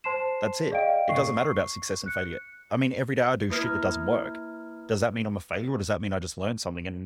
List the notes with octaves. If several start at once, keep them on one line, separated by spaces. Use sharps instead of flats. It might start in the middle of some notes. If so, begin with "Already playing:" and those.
C5 A5 C6 C7 E7
G#4 D5 D#5 F5 G5 D7
C#6 C7
F#6 C#7
A#3 E4 B4 D#6 F6 G#6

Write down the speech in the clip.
That's it. It doesn't Mm. matter about success and failure. I mean, every day I do shit that doesn't work. Does that mean I'm a failure or does that mean I just learned something and